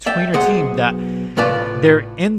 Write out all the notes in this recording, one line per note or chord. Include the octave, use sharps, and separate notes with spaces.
D5 E5 G5
B1 G#4 C5 F#5
A2 C3 F4 B4 D5 A5